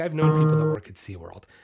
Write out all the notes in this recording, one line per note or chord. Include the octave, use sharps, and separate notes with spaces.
D#3